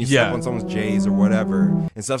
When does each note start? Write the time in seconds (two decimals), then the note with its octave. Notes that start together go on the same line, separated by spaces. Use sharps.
0.17 E3
0.47 F#3
0.68 F#3
0.78 G3
0.99 G3
1.20 F#3
1.40 G3
1.61 E3